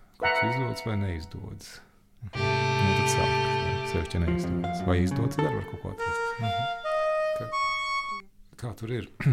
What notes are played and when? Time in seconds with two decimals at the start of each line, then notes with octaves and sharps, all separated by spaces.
0.22 B4 E5 F#5 A#5
2.35 G#2 C3 A3 G4
4.28 F3
4.44 F2
4.64 F5
4.80 F#2
5.11 C#3
5.39 A4
5.99 A#4
6.43 F5
6.84 D#5
7.52 C#6